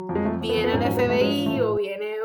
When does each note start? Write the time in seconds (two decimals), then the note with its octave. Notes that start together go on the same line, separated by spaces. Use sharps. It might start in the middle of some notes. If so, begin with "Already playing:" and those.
Already playing: F#3
0.09 F2
0.15 G#3
0.25 F2 A3
0.41 F2
0.49 B3
0.57 F2
0.64 B3
0.73 G#2 C#4
0.85 C#4
0.89 F#3
0.97 B3
1.05 G#2 A3
1.21 F3 G#3
1.38 F3
1.46 A3
1.53 A2